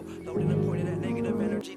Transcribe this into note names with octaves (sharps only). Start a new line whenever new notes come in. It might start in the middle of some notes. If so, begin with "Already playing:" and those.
Already playing: F1
F#4
A#1 G#2 D#3 G#4
F#4
F4
A#3
G#3